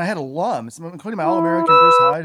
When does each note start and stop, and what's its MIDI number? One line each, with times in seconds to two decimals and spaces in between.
1.24 1.64 64
1.68 2.11 71
1.68 2.08 88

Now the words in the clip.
I had alums, including my All American Bruce Hyde,